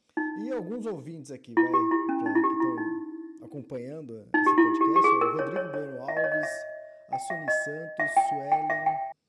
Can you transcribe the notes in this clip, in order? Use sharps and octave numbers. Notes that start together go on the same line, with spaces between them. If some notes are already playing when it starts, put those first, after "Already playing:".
D#4
E4
G4
E4
C#4
D#4
E4
G4
E4
D#4
D#4
G4
E4
G4
G4
G#4
A#4
C#5
C#5
C#5
E5
D#5
C#5
D#5
E5
G5
E5
D#5
E5
G5
G5
E5
G5